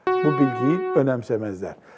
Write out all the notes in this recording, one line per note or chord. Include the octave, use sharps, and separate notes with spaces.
F#4